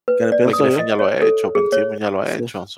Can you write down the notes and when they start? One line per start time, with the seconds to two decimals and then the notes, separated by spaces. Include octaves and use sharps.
0.08 B4
0.32 D5
0.53 D#6
0.79 D#5
0.99 C#5
1.22 A4
1.55 G#4
1.72 C#5